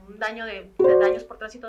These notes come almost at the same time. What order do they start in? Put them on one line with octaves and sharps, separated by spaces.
F#4 C5 D5